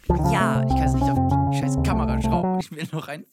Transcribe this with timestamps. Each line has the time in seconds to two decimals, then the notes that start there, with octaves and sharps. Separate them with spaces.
0.09 C#2 F3
0.19 D#3
0.24 C#3 F3
0.40 C3 A3
0.55 C3
0.70 C2 C4
0.86 C3
0.94 C4
1.01 C3 C#4
1.16 F2 C4
1.31 C#3 C#4
1.47 C#3
1.62 C#3 C4
1.77 D#2
1.92 C2 A3
2.08 C2
2.24 C2 A3
2.33 F3
2.43 F#3